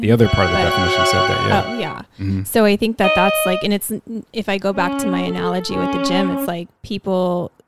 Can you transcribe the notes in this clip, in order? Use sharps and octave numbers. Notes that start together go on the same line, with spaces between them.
F#4 C#5 E5 G5 C#6 F#6
D#5
C#4
A4
C#4